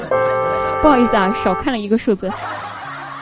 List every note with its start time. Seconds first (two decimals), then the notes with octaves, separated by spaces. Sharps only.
0.11 G4 A4 C5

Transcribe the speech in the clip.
不好意思啊，少看了一个数字，